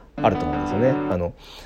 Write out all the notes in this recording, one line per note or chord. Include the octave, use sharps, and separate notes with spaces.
D3
B3
G2
F#3
D3